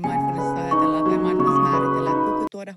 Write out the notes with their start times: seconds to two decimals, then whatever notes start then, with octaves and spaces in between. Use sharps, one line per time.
0.04 C#3 G#5
0.38 B4
0.71 D#4 C#6
1.06 F#3
1.39 C#3 C#6
1.47 D#6
1.56 C#6
1.73 B4
2.06 D#4 B5